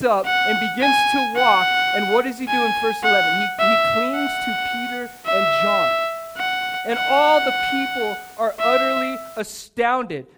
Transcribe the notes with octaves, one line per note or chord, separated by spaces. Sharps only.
F#5
G#5
F#5
G#5
F#5
E5
F#5
E5
F#5
F#5
E5